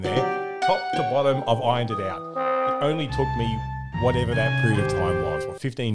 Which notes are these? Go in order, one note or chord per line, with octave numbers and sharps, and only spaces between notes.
F#3 D5
G4
F#5
C#5 G5
A1 G5
E3 D#6
C4 D#6
C2 A5
C#2 G2 E3 A#5
C3 C#4 G#5
G#1 D#3 D4 G4 C5